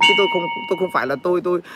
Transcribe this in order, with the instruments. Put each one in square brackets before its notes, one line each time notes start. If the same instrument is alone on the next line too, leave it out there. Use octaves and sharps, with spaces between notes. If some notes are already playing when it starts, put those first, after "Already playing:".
[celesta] A#5 C#7 F7 F#7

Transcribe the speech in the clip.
Chứ tôi không tôi không phải là tôi tôi